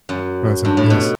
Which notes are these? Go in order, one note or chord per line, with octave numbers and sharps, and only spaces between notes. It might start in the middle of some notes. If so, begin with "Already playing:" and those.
F#2
G2
A2
B2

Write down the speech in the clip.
Yes.